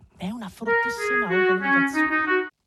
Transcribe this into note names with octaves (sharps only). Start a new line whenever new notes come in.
A#4
G#4
F#4
C#4
D#4
D#4
F#4